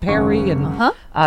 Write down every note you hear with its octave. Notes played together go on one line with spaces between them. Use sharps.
G#1 F#2 C#3 C#6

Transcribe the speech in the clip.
Perry and uh